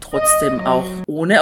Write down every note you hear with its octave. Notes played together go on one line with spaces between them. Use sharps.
D#5
F#3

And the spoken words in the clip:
trotzdem auch ohne